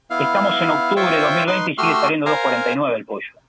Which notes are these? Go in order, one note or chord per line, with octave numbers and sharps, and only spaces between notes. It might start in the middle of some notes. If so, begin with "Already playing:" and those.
B3 E4 F5
F4 C5 C#5 E5 G5
D#4 B4 C6
A3 F#4 G4 C6 E6 F6
A#4 C5 F5 G#5 A#5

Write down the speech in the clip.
Estamos en octubre de 2020 y sigue saliendo 2.49 el pollo.